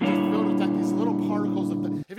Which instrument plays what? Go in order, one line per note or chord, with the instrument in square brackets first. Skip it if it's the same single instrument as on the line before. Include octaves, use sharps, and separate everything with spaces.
[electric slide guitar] A#2 D3 G3 E4 C#5